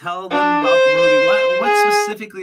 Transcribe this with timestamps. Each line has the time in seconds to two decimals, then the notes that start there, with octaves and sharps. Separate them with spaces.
0.31 D4
0.64 C5
0.97 C5
1.64 G#4